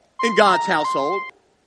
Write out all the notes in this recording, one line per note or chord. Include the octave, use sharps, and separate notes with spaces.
C6
A#5
C6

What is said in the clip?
in God's household